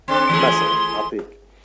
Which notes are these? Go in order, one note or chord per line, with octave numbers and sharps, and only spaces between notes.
C4 D4 A4 C6
E3 A3 G#4